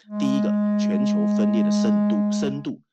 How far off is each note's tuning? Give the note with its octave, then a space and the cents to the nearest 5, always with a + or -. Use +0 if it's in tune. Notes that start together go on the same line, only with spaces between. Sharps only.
G#3 +0